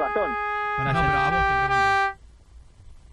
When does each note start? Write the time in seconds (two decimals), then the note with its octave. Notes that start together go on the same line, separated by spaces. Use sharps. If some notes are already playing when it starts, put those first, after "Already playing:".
Already playing: G#4
0.93 G4
1.31 G4
1.68 G4